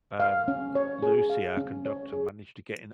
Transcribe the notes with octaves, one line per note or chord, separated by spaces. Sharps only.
F5
C#4
C#5
G#4
F5
C#4
C#5
G#4